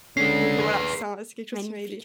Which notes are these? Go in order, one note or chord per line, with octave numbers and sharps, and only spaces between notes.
D3 G#3 C#4 C7
G#4 B4